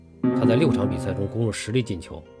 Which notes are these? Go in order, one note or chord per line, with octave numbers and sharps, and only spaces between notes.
B2
C3
B2
A#2
B2
C3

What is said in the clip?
他在六场比赛中攻入十粒进球，